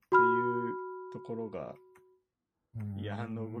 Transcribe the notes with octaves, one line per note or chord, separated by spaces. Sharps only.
F#4 B5 F6